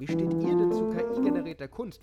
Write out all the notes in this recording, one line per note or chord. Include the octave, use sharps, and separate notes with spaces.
E3
E3
F3
A3
A#3
A#3
C4
D4